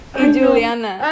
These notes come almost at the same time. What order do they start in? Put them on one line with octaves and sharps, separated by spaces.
C#5 D4 D#4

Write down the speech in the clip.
Y Juliana.